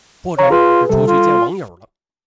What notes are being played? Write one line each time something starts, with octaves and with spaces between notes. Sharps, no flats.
C#5 F5 A#5
F4 G#4 B4
C3 G3 A4
F4